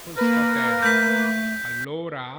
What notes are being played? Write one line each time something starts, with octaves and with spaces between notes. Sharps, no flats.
A#3 A#4 B4
A3 G6 B6